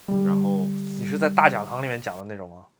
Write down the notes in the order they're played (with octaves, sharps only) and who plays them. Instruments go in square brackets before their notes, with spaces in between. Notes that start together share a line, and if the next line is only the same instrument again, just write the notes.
[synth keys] D3 G3